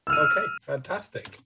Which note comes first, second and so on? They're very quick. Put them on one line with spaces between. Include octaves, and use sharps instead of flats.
E6 F6 D#7